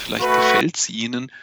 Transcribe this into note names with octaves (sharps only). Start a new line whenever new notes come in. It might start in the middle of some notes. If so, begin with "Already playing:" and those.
A3 F#4 B4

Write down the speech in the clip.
Vielleicht gefällt sie Ihnen.